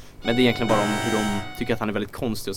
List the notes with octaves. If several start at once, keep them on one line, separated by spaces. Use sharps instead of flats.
G1 F#5
B1 E4 G5 A#5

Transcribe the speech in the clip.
Men det är egentligen bara om hur de tycker att han är väldigt konstig och